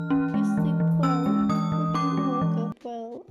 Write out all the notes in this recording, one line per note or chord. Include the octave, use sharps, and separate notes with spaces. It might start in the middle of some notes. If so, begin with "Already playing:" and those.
Already playing: E3 F6
C#4
G#3
E3
E3
C#4 E6
G#3
E3 D#6
E3
C#4 D6
G#3
E3